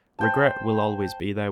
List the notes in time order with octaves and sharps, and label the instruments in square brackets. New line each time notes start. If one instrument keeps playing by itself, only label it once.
[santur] C5 G5 A5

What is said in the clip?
regret will always be there.